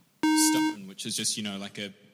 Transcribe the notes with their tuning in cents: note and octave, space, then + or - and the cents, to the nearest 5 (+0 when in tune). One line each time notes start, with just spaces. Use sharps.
D#4 +0